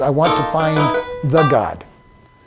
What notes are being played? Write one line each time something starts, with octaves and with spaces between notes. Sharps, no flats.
A#3 D#4 F4 A4
D4
D#4 E4 B4
B4
G4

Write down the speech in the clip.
I, I want to find the God.